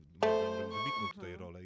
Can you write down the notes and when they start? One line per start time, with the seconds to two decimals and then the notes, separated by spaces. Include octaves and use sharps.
0.23 A3 C5
0.73 C#6